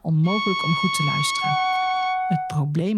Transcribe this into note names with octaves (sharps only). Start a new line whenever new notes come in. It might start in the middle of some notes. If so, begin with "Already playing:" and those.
C#6
F#5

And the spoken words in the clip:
onmogelijk om goed te luisteren. Het probleem